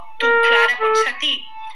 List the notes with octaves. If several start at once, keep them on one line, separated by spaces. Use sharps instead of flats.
A#4
A4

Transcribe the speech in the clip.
to Clara Ponsatí,